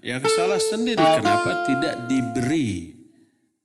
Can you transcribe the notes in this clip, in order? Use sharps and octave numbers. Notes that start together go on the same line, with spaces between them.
A4
D#3
F4